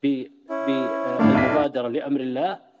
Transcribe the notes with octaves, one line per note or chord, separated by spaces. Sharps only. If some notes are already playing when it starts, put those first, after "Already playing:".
C#4 E4
A2 D3 A3 E4 D5 F5
B1 B6